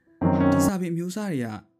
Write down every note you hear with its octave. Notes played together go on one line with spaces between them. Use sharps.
F#2 D#3 F#3 C4
C#4